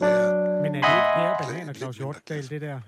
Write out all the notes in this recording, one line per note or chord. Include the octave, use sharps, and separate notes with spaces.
F#3 D4 D5
D#5 E5 F#5 G#5 B5 C6